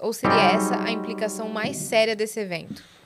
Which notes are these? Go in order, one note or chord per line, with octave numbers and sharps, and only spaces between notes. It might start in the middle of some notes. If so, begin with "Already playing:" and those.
F#3 G3 C4 D#4 G4 G#4